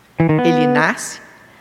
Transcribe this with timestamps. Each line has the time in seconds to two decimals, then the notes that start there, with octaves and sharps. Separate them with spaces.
0.20 E3
0.29 D#3
0.39 B3